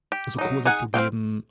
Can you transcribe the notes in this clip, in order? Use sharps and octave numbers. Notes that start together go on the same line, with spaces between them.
G4
F#3 D#4
D#4 G#4 F#5 G#5
C4 F#4 F5 G5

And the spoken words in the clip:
so Kurse zu geben.